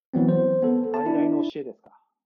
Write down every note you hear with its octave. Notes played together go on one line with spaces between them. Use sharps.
E3 F#3 B3 C4
C5
B3 A4
A5
D4 E4